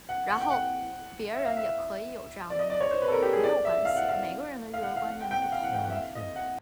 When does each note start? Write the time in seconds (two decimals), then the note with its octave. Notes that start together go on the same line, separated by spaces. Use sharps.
0.09 F#5
0.29 F#5
0.40 G5
0.50 F#5
1.34 E5
1.45 F5
1.57 E5
2.50 D5
2.59 D#5
2.70 D5
2.81 C#5
2.91 C5
3.02 B4
3.08 A4
3.12 A#4
3.22 G4
3.33 G#4
3.44 D5
3.65 E5
3.85 F5
3.96 F#5
4.09 F5
4.74 F5
4.83 F#5
4.96 F5
5.11 F#5
5.21 G5
5.31 G5
5.42 F#5
5.52 F5
5.63 F#5
5.73 G5
5.84 F#5
5.90 E5
5.94 F5
6.15 D#5
6.36 F#5